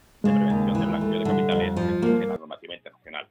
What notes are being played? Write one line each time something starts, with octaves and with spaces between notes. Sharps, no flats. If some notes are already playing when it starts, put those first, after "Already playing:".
C#3 G#3
D#2
E3
A3
D3 G3
F2
F3
A#3